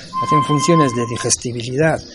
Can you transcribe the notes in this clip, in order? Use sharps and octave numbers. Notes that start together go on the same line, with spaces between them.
C6